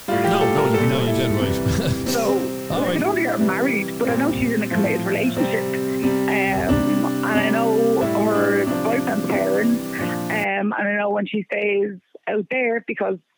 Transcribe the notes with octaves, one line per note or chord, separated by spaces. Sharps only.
A2 G3 F4
G4
A4
A#4
A#2 G3 A4
E4
C3 E3 G3
C3 G3 C4
C4
A#2 G3 D4
E4
C3 E3 G3
A#2 G3 C4
A2 F3
C3 G3 C4
C3 G3
C3 G3 D4
C3 G3
A2 G3 E4
D4
C3 F3 D4
C3 E3 G3
A#2 F3 D4